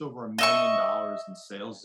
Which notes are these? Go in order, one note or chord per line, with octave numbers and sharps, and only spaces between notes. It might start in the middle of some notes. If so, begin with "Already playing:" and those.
D#5 E5 C#6